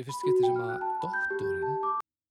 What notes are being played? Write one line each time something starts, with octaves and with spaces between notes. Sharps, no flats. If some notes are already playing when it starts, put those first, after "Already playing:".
B5
F#4
G5
F6
F#6
A5
B5
G6
G4
A5
D6